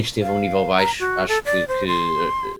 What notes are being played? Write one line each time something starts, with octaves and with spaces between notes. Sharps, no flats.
F5
A#5
F#4
A4
D5
C5
C6